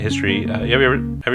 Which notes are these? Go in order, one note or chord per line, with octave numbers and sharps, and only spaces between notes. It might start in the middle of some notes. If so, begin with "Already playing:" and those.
Already playing: F#2 C#3
C#4
A#3
A#3
C#2 C#3 A#3
A#3